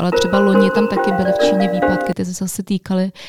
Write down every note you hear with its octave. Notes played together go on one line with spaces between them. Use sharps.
F4 A#4 C5 A#5
C5 C6
D4 G4 A#4 C5 C6
A#4 A#5
F4 G4 C5 G5
F5
D5
D4 F4 A#4 D5
F5
D4 G4 C5 F5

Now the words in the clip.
Ale třeba loni tam taky byly v Číně výpadky, ty se zase týkaly